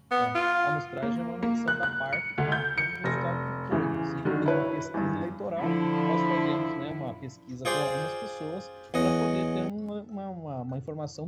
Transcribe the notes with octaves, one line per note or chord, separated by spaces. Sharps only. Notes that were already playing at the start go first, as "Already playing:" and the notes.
B3
F4
A#3
A#3
F#6
F#6
C#7
D2
G6
C#7
F1 A#6
E2 C#3 E3
D3 D#3 F#3
E4 B4 C#5
E2 G2
D3 F3 E4
F4 G#4 C5 D5 G5 C6
E2 C#4 D#5 F#5